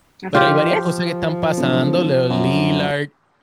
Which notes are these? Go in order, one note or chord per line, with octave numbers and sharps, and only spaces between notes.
F3 F4 G4
D1
F#2